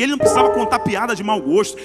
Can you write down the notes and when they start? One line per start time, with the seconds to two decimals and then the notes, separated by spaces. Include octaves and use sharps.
0.20 D#5
0.25 A4
0.30 G#4
0.35 A5